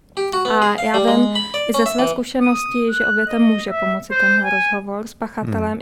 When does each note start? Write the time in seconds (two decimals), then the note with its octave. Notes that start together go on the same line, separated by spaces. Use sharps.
0.17 G4
0.33 F#4
0.45 B3
0.62 G#4
0.78 F5
0.94 G3
1.08 G#3
1.35 B5
1.54 D5
1.74 C#4
1.86 E5
1.99 E3
2.41 D#6
2.90 F#6
3.28 D#5
3.69 E5
4.11 C5
4.44 G#5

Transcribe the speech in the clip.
A já vím i ze své zkušenosti, že obětem může pomoci tenhle rozhovor s pachatelem, hmm.